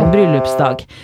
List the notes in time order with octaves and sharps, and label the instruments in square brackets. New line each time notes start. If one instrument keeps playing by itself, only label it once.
[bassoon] C3